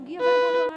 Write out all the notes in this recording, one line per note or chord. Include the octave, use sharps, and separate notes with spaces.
B4